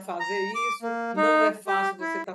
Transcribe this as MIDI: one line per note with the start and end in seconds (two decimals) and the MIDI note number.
0.20 0.51 82
0.55 0.73 86
0.82 1.11 58
1.17 1.47 63
1.67 1.89 67
2.01 2.22 64